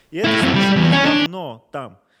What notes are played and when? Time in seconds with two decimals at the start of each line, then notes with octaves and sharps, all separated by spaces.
0.24 A3 E4
0.42 F#2 C4
0.55 G3
0.76 E2
0.92 C#4
1.06 D4